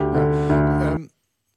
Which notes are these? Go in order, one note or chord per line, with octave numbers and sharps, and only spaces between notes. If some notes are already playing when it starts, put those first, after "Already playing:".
Already playing: D2 G4
D3
D2